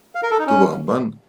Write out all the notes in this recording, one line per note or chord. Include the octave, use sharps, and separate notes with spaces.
F5
A#4
A4
D#4
C#4